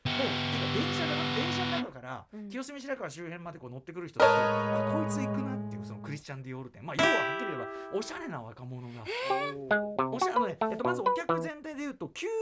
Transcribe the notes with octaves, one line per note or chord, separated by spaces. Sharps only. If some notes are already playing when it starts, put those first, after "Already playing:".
B3 G4
A2 G#3 A#4 B4 C#5 D#5 A5
E4 G4
G4
G#3
C3
F#4
B4
A3
B2
B4
E3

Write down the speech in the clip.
もうてか電車だな。電車の中からうん。清澄白河周辺までこう乗ってくる人だと、あこいつ行くなっていうそのクリスチャン・ディオール店。まあ要ははっきり言えばおしゃれな若者が、おしゃあのね、えっと、まずお客全体で言うと9